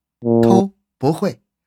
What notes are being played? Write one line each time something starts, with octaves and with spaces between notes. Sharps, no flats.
A#2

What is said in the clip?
偷不会，